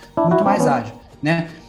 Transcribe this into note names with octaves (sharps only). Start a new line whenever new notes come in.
D4 E4
E4 F#4
C4 D4
B3 C#4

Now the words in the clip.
muito mais ágil, né?